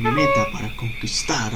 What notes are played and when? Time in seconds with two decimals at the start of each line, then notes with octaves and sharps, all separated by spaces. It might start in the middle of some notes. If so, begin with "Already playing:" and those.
0.05 A4
0.11 G#4
0.17 C#5